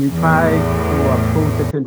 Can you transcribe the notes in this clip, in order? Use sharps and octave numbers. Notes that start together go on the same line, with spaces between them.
E2 A2